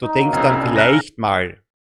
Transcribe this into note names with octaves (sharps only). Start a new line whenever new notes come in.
D#4
F#3 A#3
C2 C#3 G#3 C4 E4
A#4 E5
D4 G#5
F6 F#6 A#6